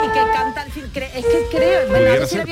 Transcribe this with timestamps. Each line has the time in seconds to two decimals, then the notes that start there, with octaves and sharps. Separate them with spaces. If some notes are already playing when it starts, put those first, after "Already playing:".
Already playing: A4
1.23 A#4
1.56 C5
1.90 C5